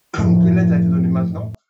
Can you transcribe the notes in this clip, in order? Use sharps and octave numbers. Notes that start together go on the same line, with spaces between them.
F#2 A2 F3